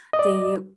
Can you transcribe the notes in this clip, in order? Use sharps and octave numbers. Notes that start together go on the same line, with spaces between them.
D#5
D5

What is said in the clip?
tai